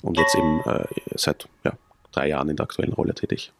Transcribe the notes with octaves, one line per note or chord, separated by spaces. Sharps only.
C#5 A5 B5 C#6 A#6 B6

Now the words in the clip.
und jetzt eben äh, seit ja, drei Jahren in der aktuellen Rolle tätig.